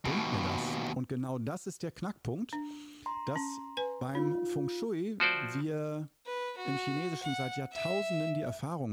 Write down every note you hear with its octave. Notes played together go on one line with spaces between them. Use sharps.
D#2 B2
D4
A#5 C6
C#4
B4 G#5
D#4 F4
F3 F#4 C5 D5
B4
F#4
F#5
E5